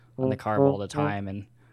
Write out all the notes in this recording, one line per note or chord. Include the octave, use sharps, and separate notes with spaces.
C3
C#3
D3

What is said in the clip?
on the carb all the time, and